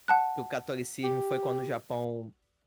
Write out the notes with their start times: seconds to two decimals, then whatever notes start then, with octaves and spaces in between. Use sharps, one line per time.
0.08 F#5 A5 F#6
1.04 G4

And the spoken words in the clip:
que o catolicismo foi quando o Japão